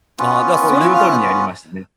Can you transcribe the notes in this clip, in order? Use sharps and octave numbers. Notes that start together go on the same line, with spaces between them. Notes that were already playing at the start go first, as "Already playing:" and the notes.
B3 C#4 F4 B4